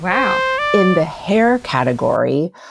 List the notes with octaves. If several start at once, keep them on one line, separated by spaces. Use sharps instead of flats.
C5
D5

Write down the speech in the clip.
Wow. In the hair category,